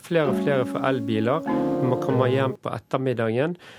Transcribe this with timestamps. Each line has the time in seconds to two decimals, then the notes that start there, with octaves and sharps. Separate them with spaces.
0.25 G3 A3 C#4 F#4
1.46 D3 D#3 F3 A3 C4 D#4
2.10 A#2 G#3 A#4 B4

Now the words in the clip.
Flere og flere får elbiler. Man kommer hjem på ettermiddagen,